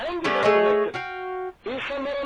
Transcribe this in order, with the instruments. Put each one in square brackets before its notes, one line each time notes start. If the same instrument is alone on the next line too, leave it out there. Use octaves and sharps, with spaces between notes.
[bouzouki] G3 A3 B3 C#4
A3 G#4 C#5 D#5
F#4 F5 G5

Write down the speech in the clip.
en güzel örnektir. İnsanlara